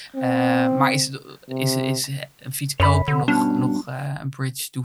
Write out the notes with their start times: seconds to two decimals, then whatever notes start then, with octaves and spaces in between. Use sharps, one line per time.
0.16 C4
1.50 C3
2.80 F#2 C#5 B5
3.08 D3
3.28 G2 B2 C#4 D4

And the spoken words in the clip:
Eh, maar is, het, is, is een fiets kopen nog, nog eh, een bridge too